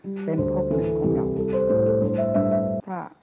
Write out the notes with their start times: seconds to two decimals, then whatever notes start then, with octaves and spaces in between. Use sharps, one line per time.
0.04 G3
0.38 D2 C5
0.70 E3 A4
1.03 C2 G4
1.36 G3 A4
1.53 C5
1.69 A2 C5
1.86 A4
2.01 G2 C5
2.18 E5
2.34 G2 E5
2.51 E5